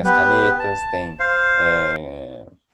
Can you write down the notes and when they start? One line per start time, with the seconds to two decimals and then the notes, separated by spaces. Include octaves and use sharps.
0.04 B3 G4 B4
0.59 A5
1.19 C5 F5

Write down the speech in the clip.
as uhum. canetas, tem é,